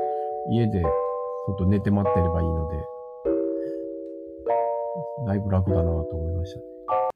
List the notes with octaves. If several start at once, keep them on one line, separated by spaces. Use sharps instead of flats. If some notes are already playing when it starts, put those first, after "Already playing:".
Already playing: F#4 A4 D5 F#5
B4 D5 G5 C6
B4 D#5 G#5 C#6
E4 G4 A#4 C#5
A#4 D5 F5 A#5
D#4 F#4 B4 E5
C5 D#5 F#5 A5 D6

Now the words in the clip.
家で、ほんと寝て待ってればいいので、だいぶ楽だなと思いましたね。